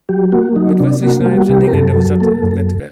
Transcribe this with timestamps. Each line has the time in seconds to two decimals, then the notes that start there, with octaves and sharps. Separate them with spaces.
0.09 F#3 G4
0.32 A#3 F#4
0.56 F#3 D#4
0.80 C3 D4
1.02 A#3 F#4
1.26 G3 F#4
1.49 C3 G4
1.67 A#4
1.73 F#2 A4
1.97 F#3
2.20 A#3 A4
2.43 F#2